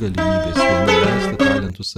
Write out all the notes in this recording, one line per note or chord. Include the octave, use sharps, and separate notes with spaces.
D#4
C4 E4
G#4 A4 B4
F#3
C4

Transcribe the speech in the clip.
galimybės. Viena leisti talentus